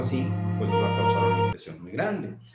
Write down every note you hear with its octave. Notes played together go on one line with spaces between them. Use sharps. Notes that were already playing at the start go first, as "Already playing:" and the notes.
Already playing: G#2 F3
A#4